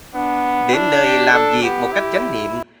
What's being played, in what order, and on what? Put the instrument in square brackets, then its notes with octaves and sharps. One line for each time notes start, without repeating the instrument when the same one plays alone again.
[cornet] B3 [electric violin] D4
[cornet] D4 [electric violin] E4
[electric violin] G4
[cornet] D4 [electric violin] A4
[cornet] B3 [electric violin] G4
[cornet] E4